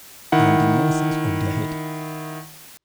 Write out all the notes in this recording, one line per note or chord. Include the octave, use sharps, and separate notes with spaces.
D#3 E4 F#5